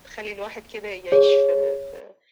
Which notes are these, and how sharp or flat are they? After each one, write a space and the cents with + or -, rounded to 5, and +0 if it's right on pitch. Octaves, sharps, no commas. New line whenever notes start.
G#4 -15 C#5 +0